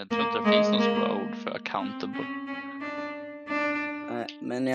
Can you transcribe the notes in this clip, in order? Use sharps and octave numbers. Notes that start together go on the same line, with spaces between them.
A#3
G#3
A#3
C4
C#4
C#4
D4
D4